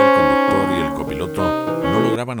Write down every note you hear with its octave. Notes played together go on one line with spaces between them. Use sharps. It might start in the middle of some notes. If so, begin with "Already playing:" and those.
Already playing: C#4 C5
D#4
D#2
D#2
D#3
C3 D#4
E3
C#4
A3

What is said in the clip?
el conductor y el copiloto no lograban